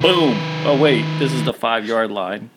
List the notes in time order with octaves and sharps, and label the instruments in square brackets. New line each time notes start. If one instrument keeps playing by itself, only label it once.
[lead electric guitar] D#3 B4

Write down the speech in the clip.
Boom. Oh, wait, this is the five yard line.